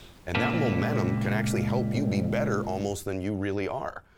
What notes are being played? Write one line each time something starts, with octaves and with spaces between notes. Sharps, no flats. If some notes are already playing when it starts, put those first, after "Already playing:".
C#2 A#2 A#3 C4 B4 A5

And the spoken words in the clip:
And that momentum can actually help you be better almost than you really are.